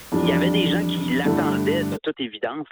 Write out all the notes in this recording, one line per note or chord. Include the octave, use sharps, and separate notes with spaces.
F2 E3 G3 D4
G2 D3 A3 E4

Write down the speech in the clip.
il y avait des gens qui l'attendaient de toute évidence.